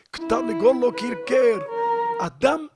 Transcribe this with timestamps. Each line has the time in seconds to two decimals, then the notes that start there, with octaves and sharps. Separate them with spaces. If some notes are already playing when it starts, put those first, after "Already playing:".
0.20 E4
0.93 B4
1.27 C#5
1.69 A#4